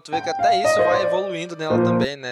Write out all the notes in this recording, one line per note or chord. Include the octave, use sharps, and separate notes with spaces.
G5
F5
D#5
C5
D5
A#2 F3 C5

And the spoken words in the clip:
Tu vê que até isso vai evoluindo nela também, né?